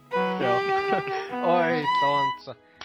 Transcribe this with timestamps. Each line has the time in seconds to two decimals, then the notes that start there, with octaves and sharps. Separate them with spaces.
0.12 F#3 B4
0.42 G4
1.30 B3
1.86 B5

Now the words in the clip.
Joo. Oi, tontsa.